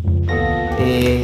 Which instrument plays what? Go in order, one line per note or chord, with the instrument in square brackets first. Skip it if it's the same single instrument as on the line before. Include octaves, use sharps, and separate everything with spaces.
[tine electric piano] C#2
[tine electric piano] D#2 B3 A#6 [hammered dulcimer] F4 A4 D#5
[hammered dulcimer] G4 F#5